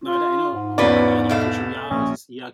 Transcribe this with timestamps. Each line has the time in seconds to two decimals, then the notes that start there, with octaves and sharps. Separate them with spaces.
0.06 F4
0.54 G#2
0.78 E2 C#4 F4 B4 D5
1.29 B2 A3 F5
1.91 A#1 C#4